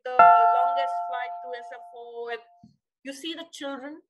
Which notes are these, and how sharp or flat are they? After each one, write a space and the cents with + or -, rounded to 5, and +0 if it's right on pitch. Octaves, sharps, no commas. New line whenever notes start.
F5 +0 A5 +0 E6 +35